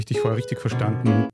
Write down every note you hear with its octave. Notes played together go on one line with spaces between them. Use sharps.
G#4
B4
F2 B2 D3 D#3
A#3 B3 C#4 E4 G#4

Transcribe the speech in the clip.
ich dich vorher richtig verstanden?